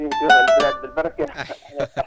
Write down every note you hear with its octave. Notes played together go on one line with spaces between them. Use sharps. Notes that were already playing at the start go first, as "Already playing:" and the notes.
A5
F#5
E5
D5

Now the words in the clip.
يمشي وضع البلاد بالبركة.